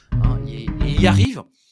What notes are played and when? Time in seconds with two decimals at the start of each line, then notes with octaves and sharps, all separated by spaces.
0.12 B2
0.24 C#3
0.67 D#3
0.81 D3
0.97 G2